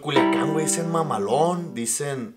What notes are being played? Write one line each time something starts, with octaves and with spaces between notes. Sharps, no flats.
G3 E4 A#5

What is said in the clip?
Culiacán, güey, dicen mamalón, dicen